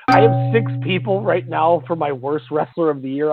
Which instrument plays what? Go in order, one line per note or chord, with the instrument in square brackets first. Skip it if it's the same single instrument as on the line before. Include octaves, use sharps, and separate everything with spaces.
[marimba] B2 C#5 [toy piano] C#4